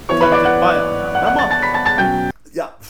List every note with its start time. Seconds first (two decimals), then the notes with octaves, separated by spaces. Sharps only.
0.08 E3 B3 E4 C#5 C#6
0.21 B4 B5
0.32 D5 D6
0.45 F#5 F#6
1.15 F#5 F#6
1.26 F#5 F#6
1.39 A5 A6
1.51 A5 A6
1.62 B5 B6
1.74 A5 A6
1.85 A5 A6
1.98 B2 F#3 C#4 G5 G6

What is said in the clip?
Tabii tabii bayağı yani ama ya